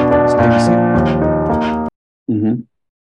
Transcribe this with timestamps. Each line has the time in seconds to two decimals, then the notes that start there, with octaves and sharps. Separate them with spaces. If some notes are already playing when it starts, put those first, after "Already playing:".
Already playing: B2 D4
0.11 D4
0.39 A#2
0.67 F3
0.94 D#2
1.22 D#4
1.49 A#3